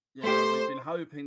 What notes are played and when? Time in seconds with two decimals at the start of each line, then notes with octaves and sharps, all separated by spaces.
0.24 A3 G4 C5